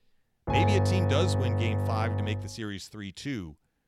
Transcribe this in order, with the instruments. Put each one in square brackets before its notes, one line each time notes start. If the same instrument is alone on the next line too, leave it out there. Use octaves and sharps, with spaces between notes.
[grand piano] G1 G#5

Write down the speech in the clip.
maybe a team does win game five to make the series 3 2.